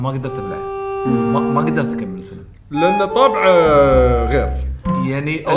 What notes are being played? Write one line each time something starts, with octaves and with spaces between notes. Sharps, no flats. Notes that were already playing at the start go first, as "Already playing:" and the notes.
G4
A#3
G#5
A4
C2 F#5
C2
D#3 F#3 C5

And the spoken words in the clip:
ما قدرت أبلعه. ما ما قدرت أكمل الفيلم. لأن طابعه غير. يعني